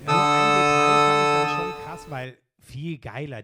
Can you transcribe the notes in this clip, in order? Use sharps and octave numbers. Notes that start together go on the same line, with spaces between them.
D3 A4 D#6 E6